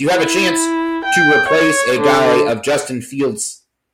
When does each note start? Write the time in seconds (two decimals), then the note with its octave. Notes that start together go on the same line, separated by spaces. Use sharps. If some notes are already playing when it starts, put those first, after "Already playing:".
0.13 E4
1.05 G5
1.48 C#5
2.01 D3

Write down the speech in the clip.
You have a chance to replace a guy of Justin Fields'